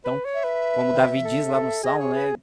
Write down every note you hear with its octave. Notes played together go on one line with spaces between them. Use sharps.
B4
C#5
E5
B4
A4
A4
G#4 D#5
C#5
B4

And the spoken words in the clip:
Então, como Davi diz lá no Salmo, né?